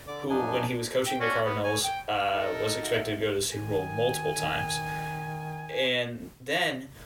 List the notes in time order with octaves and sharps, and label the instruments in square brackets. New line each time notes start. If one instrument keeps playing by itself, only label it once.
[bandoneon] D3 D5 D6
F#2 F3 D4 D#4 G#5
[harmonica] G5
C#4 D4 F#4
B3
C#5 G#5
G5
[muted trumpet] D#4 [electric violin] A4 A#4
[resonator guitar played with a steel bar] F#4 E5
[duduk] D#3 [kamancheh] G#5
[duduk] D#3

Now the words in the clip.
who, when he was coaching the Cardinals, uh, was expected to go to the Super Bowl multiple times. And then,